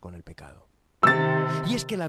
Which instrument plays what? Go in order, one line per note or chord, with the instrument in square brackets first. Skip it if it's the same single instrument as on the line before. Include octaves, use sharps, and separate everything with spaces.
[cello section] C3 D#3 [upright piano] E6 A6